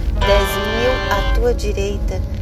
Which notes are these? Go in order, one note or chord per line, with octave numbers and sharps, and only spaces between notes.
A2 G3 B4 D5 F5 G5 C6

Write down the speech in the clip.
dez mil à tua direita,